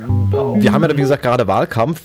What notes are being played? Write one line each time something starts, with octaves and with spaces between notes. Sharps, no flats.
G2
G#4
G#3
D3
G4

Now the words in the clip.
wir haben ja, wie gesagt, gerade Wahlkampf.